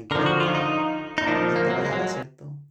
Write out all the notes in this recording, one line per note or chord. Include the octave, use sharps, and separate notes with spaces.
D3 F3 A#4
F#4
F4
D#4
D#4
A#2 F3 D4
A#3
F#3
G#3
F#3